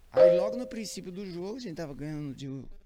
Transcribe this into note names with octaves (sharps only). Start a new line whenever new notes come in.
C5 D#5